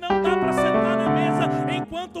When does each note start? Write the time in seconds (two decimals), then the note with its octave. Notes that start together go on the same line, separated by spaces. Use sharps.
0.10 G3 G4
0.26 F#4
0.42 C3
0.58 D5
0.74 A3
1.06 D3
1.38 C3